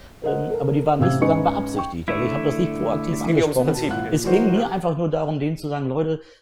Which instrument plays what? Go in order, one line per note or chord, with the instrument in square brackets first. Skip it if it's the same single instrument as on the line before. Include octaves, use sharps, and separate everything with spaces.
[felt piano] A#4 C5 D#5 F#5
A4 A#4
A1 C3 F5 E6 G#6
G#2 C#4 D#4 B4 C#6 C#7
G5 C#6
[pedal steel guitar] D3 A3 E4
[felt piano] B3
B2 A5
G#1 A#2 E4 F#5 F#6
A#2
E3 F#3 G#3 F#4 A#4 C5
G4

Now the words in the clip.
ähm, aber die war nicht sozusagen beabsichtigt. Also ich habe das nicht proaktiv es ging angesprochen. Ums Prinzip jetzt. Es ging mir einfach nur darum, denen zu sagen, Leute,